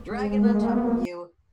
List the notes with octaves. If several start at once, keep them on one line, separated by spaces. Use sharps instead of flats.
G#3
A#3
G#3
A#3
B3
A#3